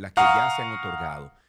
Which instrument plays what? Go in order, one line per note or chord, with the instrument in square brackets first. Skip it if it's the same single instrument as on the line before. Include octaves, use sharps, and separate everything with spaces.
[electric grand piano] F5 F#5 A#5 C#6 D#6 F6